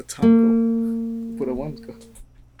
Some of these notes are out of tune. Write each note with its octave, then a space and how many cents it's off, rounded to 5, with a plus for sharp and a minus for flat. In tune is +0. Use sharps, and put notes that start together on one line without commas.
A#3 -35